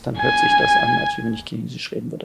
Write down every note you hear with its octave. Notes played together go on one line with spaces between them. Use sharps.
G#5